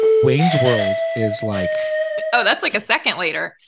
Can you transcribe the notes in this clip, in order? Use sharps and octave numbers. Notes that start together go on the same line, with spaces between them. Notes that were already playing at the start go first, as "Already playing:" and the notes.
Already playing: A4
F#5
E5
D#5
E5
D#5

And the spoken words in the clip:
Wayne's World is like, Oh, that's like a second later.